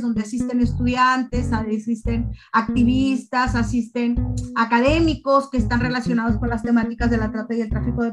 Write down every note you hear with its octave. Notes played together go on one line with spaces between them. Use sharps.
G#3
B3
F1 F2 C#3
F1 F2 C#3 A#3
A#1 G#2
A#3
A#1 G#2 G#3
A#1 G#2
A#1 G#2 B3
A#1 G#2
A#1 G#2 G#3
D#3
F3
A#1 G#2 G#3
A#3
A#3
A#3
A#1 G#2 B3
C#2 B2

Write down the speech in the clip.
donde asisten estudiantes, asisten activistas, asisten académicos que están relacionados con las temáticas de la trata y el tráfico de